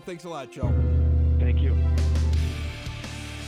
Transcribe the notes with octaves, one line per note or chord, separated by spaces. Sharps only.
D#2 B2